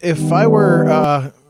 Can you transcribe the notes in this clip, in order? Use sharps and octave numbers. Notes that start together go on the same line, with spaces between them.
D#3 G3 B3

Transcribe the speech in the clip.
if I were uh,